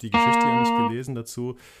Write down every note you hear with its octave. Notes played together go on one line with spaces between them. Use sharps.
A#3